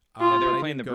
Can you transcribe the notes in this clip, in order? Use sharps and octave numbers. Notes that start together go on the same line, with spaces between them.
F4